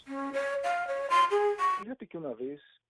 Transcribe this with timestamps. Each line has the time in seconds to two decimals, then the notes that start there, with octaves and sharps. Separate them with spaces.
0.08 C#4
0.33 C#5
0.64 F5
0.88 C#5
1.10 C6
1.31 G#4
1.60 C#6